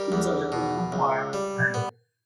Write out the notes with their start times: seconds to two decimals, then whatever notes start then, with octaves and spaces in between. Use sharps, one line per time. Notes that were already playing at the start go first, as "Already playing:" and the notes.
Already playing: G3 G4 A#4
0.12 E2
0.52 B2
0.92 C#2
1.33 G3
1.74 B3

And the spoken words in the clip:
Então, já tomei um coar. Aí eu,